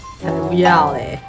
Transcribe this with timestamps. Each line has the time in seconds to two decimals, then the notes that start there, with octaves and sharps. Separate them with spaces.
0.22 F#2 E3 F#3 C#4
0.65 D#3 C5 F#5 G#5 B5